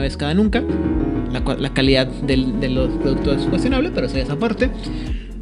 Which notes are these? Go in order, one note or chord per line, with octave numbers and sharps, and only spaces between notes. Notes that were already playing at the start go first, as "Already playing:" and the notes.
Already playing: D#3 F#3
E3 G#3
D#3 F#3
B2 D#3
C#3
B2
B2 D#3
B2 D#3
F#3 A3
G#3 B3
F#3 A3
F#3 A3
E3
D#3 F#3
F#3 A3
D#3 F#3
C#3 E3
B2 D#3
B2
C#3
G#3 B3
F#3 A3
B2 D#3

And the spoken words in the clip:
vez cada nunca. La, la calidad del, de los productos es cuestionable, pero eso ya es aparte.